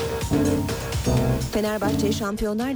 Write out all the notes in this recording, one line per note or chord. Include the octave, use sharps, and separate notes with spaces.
G1 F#2 D3 A3 C4
C2 B2 A3
F#2 D3 A3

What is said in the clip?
Fenerbahçe Şampiyonlar